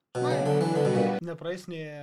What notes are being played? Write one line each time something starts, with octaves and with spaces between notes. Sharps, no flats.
B2 F#3 B3 D4
C#3
D3
E3
D3 G3 B3 F#4 B4
B2
A#2